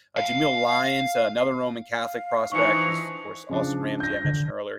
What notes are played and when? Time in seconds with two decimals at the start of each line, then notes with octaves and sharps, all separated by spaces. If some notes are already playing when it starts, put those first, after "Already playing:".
0.17 F5
1.92 F5
2.52 E3 F3 D4 D#4 C#6 C#7
3.49 C#3 F3 D4
4.00 G6 A#6
4.25 D3